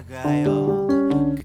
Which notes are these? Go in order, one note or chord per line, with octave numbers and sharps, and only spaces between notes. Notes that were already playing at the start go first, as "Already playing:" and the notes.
D3
G3
G3
C#4
D3